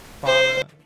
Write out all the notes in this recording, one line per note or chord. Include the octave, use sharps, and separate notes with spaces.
C5